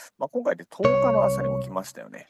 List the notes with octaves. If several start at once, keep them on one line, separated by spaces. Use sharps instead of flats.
C2 C#5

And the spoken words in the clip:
まあ、今回で10日の朝に起きましたよね。